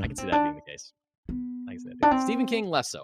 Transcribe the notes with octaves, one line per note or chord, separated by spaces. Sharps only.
D4
C4
D4
B3
D4
C4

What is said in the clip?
I can see that being the case. I that being. Stephen King less so.